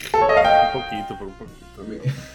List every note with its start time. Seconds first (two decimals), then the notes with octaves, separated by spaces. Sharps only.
0.14 A4
0.21 C#5
0.29 D#5
0.37 F5
0.45 G5